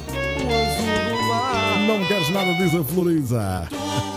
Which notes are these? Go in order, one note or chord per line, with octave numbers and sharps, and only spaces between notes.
C#5
F5
D#4
B5
D4
B4
F#5